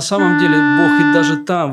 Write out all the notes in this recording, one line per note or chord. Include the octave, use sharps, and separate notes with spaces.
D4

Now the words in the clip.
самом деле Бог и даже там,